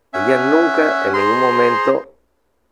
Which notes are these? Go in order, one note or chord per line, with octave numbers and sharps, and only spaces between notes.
C#4 E5 F#5 G#5
G#4 C5 A#5 C6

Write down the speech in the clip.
Ella nunca en ningún momento